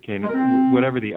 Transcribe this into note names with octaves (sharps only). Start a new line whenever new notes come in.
G#3
A#4
C4